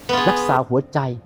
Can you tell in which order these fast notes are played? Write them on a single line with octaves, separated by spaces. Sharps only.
B3 F4 G#4